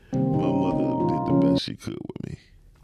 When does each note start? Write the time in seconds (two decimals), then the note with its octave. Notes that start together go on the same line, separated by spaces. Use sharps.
0.13 C3 D#3 G3 A#3 C4
0.34 D#4
0.42 C#4
0.71 D#4
1.00 F4
1.29 C#3 F3 A#3 C#4